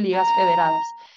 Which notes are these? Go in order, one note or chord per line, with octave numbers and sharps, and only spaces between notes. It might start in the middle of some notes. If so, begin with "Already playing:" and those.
A#5